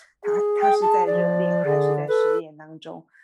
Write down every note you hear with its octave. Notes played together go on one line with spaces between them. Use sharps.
G#4
G5
A5
F3 D5
D3 G#4
A4 B4